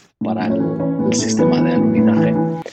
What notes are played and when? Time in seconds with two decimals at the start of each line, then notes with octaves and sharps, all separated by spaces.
0.21 A2
0.40 A2
0.50 C#4
0.60 E3
0.80 E3 C#4
0.99 A2 B3
1.19 A2 A3
1.39 E3 B3
1.58 E3
1.77 A2
1.97 A2
2.17 E3
2.35 E3